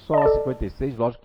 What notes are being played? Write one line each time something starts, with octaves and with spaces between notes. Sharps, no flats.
A4 D5 D#5 A5